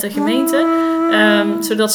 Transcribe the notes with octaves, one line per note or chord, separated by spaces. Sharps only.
D4
E4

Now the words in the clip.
de gemeente. Um, zodat